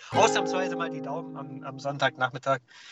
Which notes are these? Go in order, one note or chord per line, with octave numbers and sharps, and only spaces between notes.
D#3 C4 G#4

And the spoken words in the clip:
ausnahmsweise mal die Daumen am, am Sonntagnachmittag